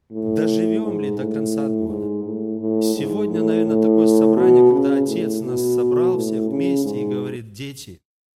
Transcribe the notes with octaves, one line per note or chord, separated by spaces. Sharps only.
A2
G#2
A2
G#2
A2
A2
G#2
A2
A2
B2
C#3
A2
B2
A2
C#3
G#2